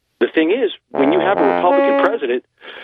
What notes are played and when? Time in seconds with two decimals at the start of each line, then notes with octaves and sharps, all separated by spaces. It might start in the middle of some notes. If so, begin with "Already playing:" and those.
0.94 D2
1.33 F2
1.69 C#4